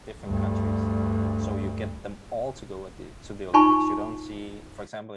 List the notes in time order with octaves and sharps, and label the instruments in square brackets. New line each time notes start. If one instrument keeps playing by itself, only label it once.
[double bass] D2 G2
[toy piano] D#4 F4 G#5 A5 B5 C#6